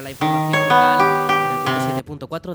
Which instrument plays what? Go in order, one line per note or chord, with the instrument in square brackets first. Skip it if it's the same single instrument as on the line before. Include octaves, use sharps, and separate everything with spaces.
[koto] D#3
C#5
B3
G4
G4
C3